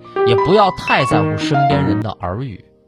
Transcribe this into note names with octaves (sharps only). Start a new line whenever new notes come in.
G4
B5
E7
C#6
D#3
D#4
F5
F#2
D#4